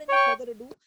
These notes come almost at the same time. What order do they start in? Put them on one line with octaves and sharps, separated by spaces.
C#5 G5 C#6